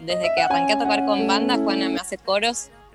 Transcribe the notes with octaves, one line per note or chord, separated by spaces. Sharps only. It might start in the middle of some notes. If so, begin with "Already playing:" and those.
D#5
E5
F#5
C#4 G#5
C#4 F#5
A3
E4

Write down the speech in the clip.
desde que arranqué a tocar con banda, Juana me hace coros